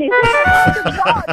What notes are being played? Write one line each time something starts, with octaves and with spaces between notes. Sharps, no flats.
B4
A#4
D5
F#5